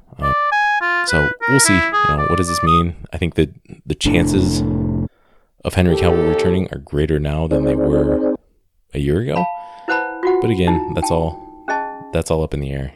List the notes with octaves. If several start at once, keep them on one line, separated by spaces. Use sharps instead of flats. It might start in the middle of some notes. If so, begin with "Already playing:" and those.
D5
G#5
F4
B4
A#4
E4
G#4
D5
D5
D#6
F1 A2 D4
D#2 G4 A4
C4 D#4 G#4 C5 D5
F5 A5 B5
E4 B4 C5 F#5 A5 B5
F4 F#4 F#5
D#4 E4
G5 A5
C#4 G#4 D#5 A5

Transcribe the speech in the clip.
Um, so we'll see. You know, what does this mean? I think that the chances of Henry Cavill returning are greater now than they were a year ago. But again, that's all that's all up in the air.